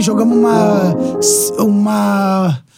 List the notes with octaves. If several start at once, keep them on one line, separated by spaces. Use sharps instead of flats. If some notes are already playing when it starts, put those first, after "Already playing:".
Already playing: D#4
C4
G#4
F3
D#4
C4
G#4